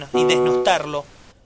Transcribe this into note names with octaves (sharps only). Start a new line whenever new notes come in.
B2